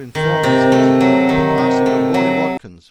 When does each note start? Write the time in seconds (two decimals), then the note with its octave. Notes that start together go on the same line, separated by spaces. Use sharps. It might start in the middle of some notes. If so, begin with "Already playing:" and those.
0.15 D#3
0.43 C3
0.72 A3
1.00 F#3
1.29 D#3
1.58 C3
1.86 A3
2.14 F#3